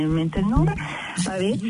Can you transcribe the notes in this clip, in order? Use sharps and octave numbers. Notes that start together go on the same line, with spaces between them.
D#3
E3
D#3
D3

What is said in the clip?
in mente il nome vabbè,